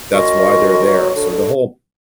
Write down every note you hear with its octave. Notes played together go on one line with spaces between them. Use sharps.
F#2 F4 D#5 C#6
F#3
D3